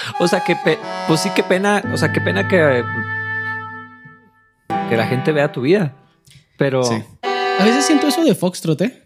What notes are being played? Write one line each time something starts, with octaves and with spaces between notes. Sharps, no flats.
G4 G#5
A3
F#3 E4
G#2 E3 B3 A4
E3 G3 G5
B3 G4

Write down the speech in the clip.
o sea, que pues sí, qué pena, o sea, qué pena que, que la gente vea tu vida. Pero. A veces siento eso de Foxtrot, ¿eh?